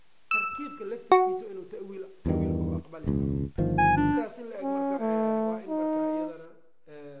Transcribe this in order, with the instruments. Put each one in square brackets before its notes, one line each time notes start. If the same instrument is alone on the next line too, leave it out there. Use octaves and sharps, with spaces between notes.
[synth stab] E6
F#4
[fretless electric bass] E2 G2 D#3
E1 C#2
G1 D#3 F3
[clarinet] G#5
D4
[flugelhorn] C#4
A3
D#4